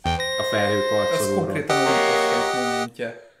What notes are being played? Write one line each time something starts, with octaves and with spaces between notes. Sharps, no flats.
E2 G5
C5 A#6
G4 D#5 F#5
A#3 C#5 A#5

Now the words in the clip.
a Ez felhőkarcolóról. konkrétan a Leap of Fate momentje.